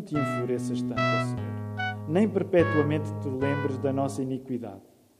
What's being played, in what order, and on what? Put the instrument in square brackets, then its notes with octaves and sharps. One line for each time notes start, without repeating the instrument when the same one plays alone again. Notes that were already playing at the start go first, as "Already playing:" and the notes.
[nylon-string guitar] B2 [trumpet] E5
[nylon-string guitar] B2 [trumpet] E5
[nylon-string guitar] G#2
[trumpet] F#5
[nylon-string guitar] G#2 [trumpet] C#5
[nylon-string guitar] G#2 [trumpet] B4